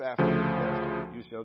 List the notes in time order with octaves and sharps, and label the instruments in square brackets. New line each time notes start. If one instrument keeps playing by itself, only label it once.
[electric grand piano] D2 C#3 F3 A3